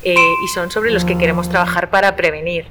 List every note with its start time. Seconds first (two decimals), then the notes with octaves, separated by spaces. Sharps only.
0.16 C6 D7 E7
0.84 D#2 F3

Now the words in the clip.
Eh, y son sobre los que queremos trabajar para prevenir.